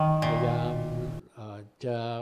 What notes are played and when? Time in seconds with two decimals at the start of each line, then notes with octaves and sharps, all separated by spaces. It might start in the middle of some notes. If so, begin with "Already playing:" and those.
Already playing: D#3
0.22 A#2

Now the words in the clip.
พยายามเอ่อจะ